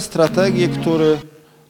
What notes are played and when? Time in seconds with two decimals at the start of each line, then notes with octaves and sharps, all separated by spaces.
0.22 C#3 G#3 A#3
0.82 F#5 A#5 B5 C#6 D#6 F6